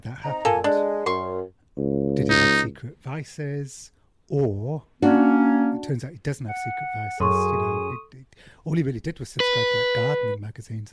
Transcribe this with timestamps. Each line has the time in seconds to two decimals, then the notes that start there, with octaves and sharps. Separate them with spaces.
0.24 C4 D#4 A#5
0.45 A#2 A#3 A4 G#5
0.64 G#3 D4
1.06 F#2 C6 C#6
1.77 C#2
2.30 D#4
5.02 A#3 C#4 D4 F#4
6.49 F#5
7.20 F#2 G#4 A4 C6 C#6 D#6
9.40 B4